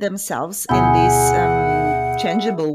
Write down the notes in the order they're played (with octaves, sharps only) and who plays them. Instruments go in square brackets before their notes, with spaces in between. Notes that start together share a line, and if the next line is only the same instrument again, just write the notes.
[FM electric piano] D2 B2 G6 [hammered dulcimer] E4 G#4 [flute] F#5